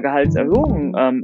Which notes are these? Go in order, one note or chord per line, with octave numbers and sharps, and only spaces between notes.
G2 D3 E3
B3
F#1 D#2 D#3 G#3
C#2 D#3 G3
F#3